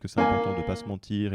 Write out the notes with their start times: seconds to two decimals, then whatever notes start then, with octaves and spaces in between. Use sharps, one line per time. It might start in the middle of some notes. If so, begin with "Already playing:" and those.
0.18 A#3 G#5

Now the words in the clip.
que c'est important de ne pas se mentir